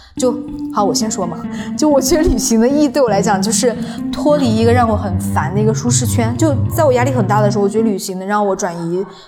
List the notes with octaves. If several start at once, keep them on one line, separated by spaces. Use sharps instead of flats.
D4
D4
C4
A#3
A#3
A3
A3
A#3
C4
C4
A#3
G3
F3
G3
A3
A#3
C4
C4
F3
A2
G2
F2
G2
G2
C3
D3
C3
A2
G2
A2
A#2
G2
A#2
A2
A#2
C3
A#3
C4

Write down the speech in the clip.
就好，我先说嘛。就我觉得旅行的意义对我来讲，就是脱离一个让我很烦的一个舒适圈。就在我压力很大的时候，我觉得旅行能让我转移